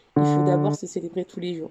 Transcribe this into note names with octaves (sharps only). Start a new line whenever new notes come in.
D3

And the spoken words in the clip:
il faut d'abord se célébrer tous les jours.